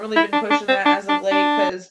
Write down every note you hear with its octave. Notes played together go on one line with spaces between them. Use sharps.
E4
D4
D4
C4
D4
D4
D4